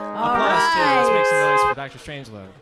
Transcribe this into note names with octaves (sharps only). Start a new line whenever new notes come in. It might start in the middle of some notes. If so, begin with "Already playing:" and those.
Already playing: G#3 D#4
G4 A#4
G#4 C5